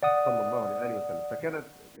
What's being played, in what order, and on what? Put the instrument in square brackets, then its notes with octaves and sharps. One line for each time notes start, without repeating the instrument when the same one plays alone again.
[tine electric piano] D5 F#5 D#6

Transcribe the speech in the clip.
صلى الله عليه وسلم. فكانت